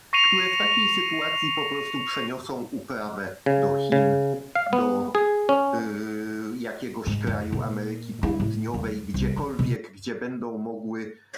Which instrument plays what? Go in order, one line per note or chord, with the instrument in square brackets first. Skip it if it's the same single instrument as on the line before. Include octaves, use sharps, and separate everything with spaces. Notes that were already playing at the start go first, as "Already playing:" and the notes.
[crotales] C#6 A#6 C7 C#7 D#7 F7
[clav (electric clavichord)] C#3
C#3
F5
B3
G#4
C#4
[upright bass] G#2
F2
A#2
E4
A2
D#1
C2
F3
B2